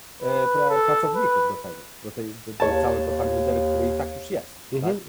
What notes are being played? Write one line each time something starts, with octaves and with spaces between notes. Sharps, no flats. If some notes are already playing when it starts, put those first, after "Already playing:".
B4
A4
B4
D#2 C#5 A5